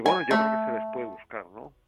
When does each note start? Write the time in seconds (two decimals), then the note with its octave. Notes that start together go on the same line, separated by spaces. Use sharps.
0.06 G#5
0.31 A3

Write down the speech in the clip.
bueno, yo creo que se les puede buscar, ¿no?